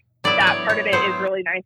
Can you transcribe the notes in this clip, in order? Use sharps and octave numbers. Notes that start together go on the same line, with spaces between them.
F#3 B3 E4 D5
D5
C#5
C#5
F#3 B3 E4 C5